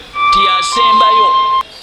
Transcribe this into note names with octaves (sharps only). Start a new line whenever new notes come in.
D6
C6